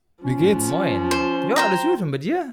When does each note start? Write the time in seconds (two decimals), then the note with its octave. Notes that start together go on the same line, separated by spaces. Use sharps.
0.23 F3 C#4
1.11 C5
1.56 C5 G5 A#5